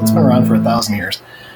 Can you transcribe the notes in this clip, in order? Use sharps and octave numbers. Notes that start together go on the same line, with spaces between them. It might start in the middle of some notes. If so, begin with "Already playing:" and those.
Already playing: A2
E3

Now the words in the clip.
It's been around for a thousand years.